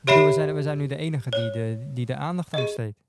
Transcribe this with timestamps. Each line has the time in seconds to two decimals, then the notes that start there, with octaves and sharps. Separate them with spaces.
0.07 G4 C#5 E5 B5 C7 D7
1.33 C#5
2.54 G#4 D#5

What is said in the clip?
Ik bedoel, we zijn, we zijn nu de enige die de, die de aandacht aan besteedt.